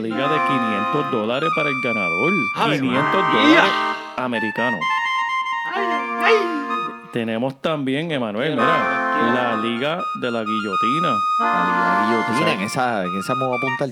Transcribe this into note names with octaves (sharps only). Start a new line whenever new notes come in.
C4 F4 F6
D#6
D6
D#6
F6
D#6
D6
A3 D#4 G4 C6
A5
A#5
C6
A5
A#5
C6
A#5
C6
C6
A#5
A#3 F4 A#5
C6
D6
D6
D#6
F6
D#6
A3 C4 F4 D#6
C6
D6
A5
D#6
F6
D#6
F6
D#6
F6
D#6
A#3 D4 F4
C6
C6
D6
F6
D#6
F6
D#6
D6
A#5